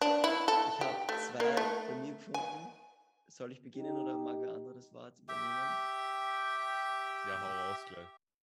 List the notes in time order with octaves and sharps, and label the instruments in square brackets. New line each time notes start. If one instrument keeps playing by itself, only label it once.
[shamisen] D4
E4
A4
G4
A3
A#3
A3
G#5
[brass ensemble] D#4 G4
[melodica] G4 E5 G5